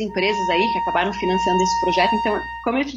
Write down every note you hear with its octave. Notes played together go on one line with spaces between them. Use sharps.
A#5
A#5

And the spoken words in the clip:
empresas aí que acabaram financiando esse projeto, então, como eu te